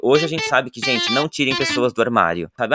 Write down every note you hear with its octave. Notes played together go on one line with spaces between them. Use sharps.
G4
A4
G4
F4
G4
F4
E4
D4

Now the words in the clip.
Hoje a gente sabe que, gente, não tirem pessoas do armário, sabe?